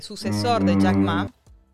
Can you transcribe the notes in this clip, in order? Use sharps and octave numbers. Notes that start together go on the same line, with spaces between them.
G#2
G2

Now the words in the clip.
sucesor de Jack Ma,